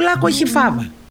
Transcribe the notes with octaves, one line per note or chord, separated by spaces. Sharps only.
C3
G#3
C#4
E4
A#3